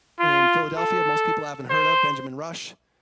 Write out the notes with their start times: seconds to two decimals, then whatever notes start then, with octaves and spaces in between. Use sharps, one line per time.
0.19 F4
0.77 A4
1.70 C5